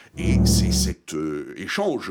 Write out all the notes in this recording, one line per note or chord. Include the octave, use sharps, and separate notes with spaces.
C#2 A2 E3 F#3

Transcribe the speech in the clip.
et c'est cet euh, échange.